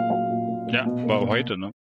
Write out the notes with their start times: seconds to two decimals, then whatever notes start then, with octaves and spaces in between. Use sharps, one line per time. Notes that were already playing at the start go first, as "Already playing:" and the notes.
Already playing: A#2 F#3 A#3 F5
0.10 F#3 F5
0.30 A#2
0.48 A#2
0.67 A#2
0.85 B2
1.03 A#3
1.21 A#3